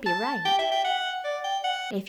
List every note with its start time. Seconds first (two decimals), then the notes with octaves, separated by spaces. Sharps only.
0.06 A5
0.45 G5
0.59 E5
0.71 G5
0.84 F#5
1.24 D5
1.44 G5
1.64 F#5